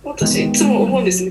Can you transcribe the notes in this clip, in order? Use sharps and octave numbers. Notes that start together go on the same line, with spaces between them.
D#3 G#3 B3